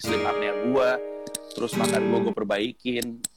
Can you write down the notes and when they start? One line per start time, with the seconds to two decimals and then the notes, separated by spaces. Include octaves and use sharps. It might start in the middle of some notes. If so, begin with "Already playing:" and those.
0.04 D#4 G#4 A#4 C#5 D5 F5
1.72 A#2 G3 A3 G#4